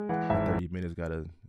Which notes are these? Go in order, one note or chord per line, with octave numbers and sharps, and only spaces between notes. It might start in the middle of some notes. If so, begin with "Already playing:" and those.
Already playing: G#3
E3 F#5
G#1 E5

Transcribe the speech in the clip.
that 30 minutes got to